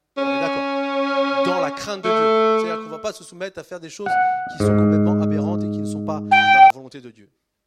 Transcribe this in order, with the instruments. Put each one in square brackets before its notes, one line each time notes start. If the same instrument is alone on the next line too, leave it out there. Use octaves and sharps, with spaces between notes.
[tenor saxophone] C#4
A3
[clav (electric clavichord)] F#5
G#2
[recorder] G5